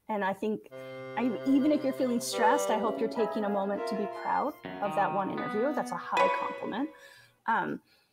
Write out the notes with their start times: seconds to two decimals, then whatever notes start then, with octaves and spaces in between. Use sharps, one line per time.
0.72 C3
2.32 G3 B4
2.83 C#4 E4 F5
2.98 C#4
3.16 D#5 E5 G#5 A#5 B5
3.35 C4
3.47 A4 F5 G#5
3.76 F4 A#4 E5
4.10 C6
4.65 F#2
4.85 D#3
5.38 B3
6.17 B4 C#5